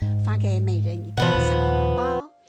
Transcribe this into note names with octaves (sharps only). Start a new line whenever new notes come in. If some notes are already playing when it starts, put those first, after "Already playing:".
G#2
B2 E3 F3 B3 F#5
D#2 A#2 D#3